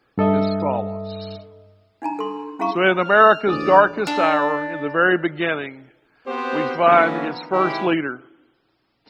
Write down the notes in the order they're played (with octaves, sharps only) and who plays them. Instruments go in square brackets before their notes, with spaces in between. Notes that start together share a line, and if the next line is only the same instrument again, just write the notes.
[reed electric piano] G2 A4 D#5 E5
[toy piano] D4 D#4 G#5 A#5
A4 C6
C#4 E4 G#4 F5 A#5 C#6
[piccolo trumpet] F6
[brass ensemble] A1 D2 [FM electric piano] G#4 D#6 [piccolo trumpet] D5
[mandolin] D4
[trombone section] B3 C4 F#4 G4 C5
D3 E3 F#3 A#3 B3 C#4
C3 D#3 G#3 D#4 E4 G4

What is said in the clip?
his solace. So, in America's darkest hour, in the very beginning, we find its first leader,